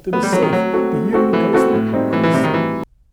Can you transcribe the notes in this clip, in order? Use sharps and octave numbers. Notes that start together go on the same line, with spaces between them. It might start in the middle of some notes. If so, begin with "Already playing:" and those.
A3 B3
G3
F#3 C4 F#4 A4
D#3
F#3 A3
C4 F#4 A4
A3
C4 F#4 A4
E3 A3
C4 F#4 A4
A2
G3 C4 D#4
A2 E3
E3
C3 G3 C4 D#4
D#3
A2 E3